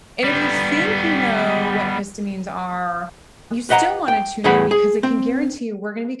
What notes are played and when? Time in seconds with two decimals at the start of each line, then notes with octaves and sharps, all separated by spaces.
0.24 G3 B3
3.70 B4 D#5 F#5 A#5
4.08 G5
4.44 E2 A2 G#4 B4 F#5 B5
4.71 G#4
5.03 C4